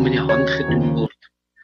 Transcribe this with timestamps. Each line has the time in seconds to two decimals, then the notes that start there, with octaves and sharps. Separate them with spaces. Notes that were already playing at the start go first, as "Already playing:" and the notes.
Already playing: D#2 C#3 F#3
0.29 C#5
0.68 D#2 C#3 F3 A#3